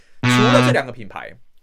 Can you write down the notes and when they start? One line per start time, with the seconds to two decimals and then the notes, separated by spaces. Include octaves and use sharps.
0.24 B2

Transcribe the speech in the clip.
除了这两个品牌，